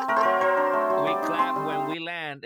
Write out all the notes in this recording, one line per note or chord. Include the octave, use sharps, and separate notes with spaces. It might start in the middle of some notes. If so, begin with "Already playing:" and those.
Already playing: C4
A3 A#4
C5
F#3 A#4
F#3 C5
D4
A3
F#3
G3 D5
D#4
C4 C6
G3
G3